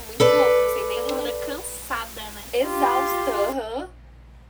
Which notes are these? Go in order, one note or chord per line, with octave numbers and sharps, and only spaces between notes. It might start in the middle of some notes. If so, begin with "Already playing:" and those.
A4 B4 D5
F4 G4